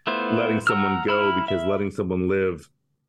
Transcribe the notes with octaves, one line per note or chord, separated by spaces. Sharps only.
A3 B3 E4 F4 C5
F#5 A#5 E6 F6
E4 B5 F6
E5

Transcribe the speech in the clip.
letting someone go because letting someone live